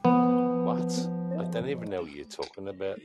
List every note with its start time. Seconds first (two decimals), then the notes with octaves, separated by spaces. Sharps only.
0.05 F3 B3